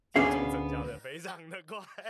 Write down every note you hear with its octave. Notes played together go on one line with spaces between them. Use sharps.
D2 B3 C#4 D4 G#4 F5